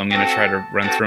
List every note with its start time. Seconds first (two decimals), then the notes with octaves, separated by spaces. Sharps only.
0.11 C4 F#4 A4
0.29 A5
0.82 C4 F#4 A4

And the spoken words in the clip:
I'm going to try to run through